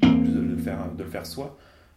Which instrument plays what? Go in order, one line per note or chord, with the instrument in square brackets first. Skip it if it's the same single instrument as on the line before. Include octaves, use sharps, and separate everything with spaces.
[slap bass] E2 A#3 C4